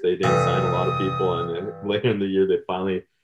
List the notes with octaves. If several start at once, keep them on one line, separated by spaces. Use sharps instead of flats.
F1 G2 E3 A4 D#6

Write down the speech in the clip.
They didn't sign a lot of people, and later in the year they finally